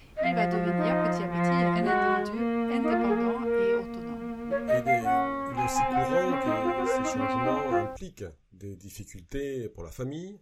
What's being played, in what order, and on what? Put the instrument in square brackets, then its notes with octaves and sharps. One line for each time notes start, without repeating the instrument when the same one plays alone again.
[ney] D#5
[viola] F3 [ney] F5
[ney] F5
F#4
F4
D#4
[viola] F3
[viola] G#3 [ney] F#4
[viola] A#3
[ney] D#4
F4
G#4
A#4
[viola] A#3 [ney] A#4
[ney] C#5
D#5
F5
[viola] C#4 [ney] F#5
[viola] C4 [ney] G#5
[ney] G#5
F#5
C5
C#4
D#4
F4
F#4
A#4
C5
D#4
[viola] C4 [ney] C#4
[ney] D#4
F4